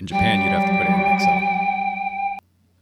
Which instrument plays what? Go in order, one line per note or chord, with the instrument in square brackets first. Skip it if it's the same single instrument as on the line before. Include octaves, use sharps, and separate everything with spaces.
[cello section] F#3 G3 [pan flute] G5